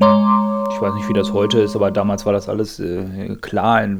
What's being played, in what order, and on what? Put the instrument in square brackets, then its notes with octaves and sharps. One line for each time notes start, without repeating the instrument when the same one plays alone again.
[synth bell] G#3 C#5 A#5 C6 D6